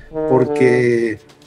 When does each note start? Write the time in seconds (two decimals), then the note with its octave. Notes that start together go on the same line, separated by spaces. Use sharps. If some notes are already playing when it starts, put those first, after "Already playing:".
0.13 D#3
0.45 D3